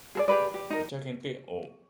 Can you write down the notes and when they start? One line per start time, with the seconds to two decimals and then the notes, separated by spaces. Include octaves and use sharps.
0.15 G#4 A4 D5
0.28 G4 G#4 B4 D5
0.54 G4
0.70 D#4 A#4